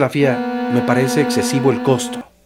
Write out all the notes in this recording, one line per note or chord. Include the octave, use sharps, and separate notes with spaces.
A#3 B3